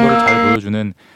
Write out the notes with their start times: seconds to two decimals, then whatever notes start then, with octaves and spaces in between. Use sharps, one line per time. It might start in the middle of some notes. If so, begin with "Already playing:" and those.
Already playing: A#3
0.09 E6
0.28 C7